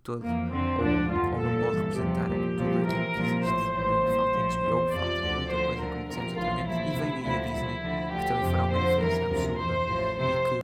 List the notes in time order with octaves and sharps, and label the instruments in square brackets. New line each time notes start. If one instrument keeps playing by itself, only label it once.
[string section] F2 E3 A#3
F2 D3 F3 C4
D2 D3 F3 D4
G1 F2 D3 F4
C2 A#2 F3 A4
G1 G2 E3
E2 C3 F3 G4
C2 A#2 F3
C2 A#2 F3
C2 C3 E3 A#4
C2 A#2 F3
A1 A2 E3 C5
A1 A2 E3 C5
C2 A#2 F3
A#1 A2 F3
E2 E3
F2 C3 F3 D5
D2 D3 F3
D2 D3 F3 C5
D2 D3 F3 A#4
E2 C3 F3 A#4
A#1 A2 E3 F4
C2 A#2 F3 E4
D2 C3 E3
D2 D3 F3 E4
C2 A#2 F3 E4
D2 D3 F3
D2 D3 F3 G4
F2 C3 F3
F2 D3 F3 C5
G1 F2 E3 A#4
D2 C3 F3
F2 E3 C5
A1 A2 F3
F2 C3 F3 C5